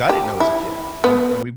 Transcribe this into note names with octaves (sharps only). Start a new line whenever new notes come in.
G4
E4
B3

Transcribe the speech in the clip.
I didn't know as a kid. And and we've